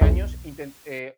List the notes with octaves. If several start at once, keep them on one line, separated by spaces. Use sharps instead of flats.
B1 E2